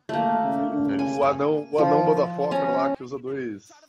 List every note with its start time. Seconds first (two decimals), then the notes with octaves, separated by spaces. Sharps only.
0.09 A3 A#3
0.99 G#5
1.78 F3
2.51 C#4 G#5 A#5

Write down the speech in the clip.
O, o, ser. anão, o anão motherfucker lá que usa dois.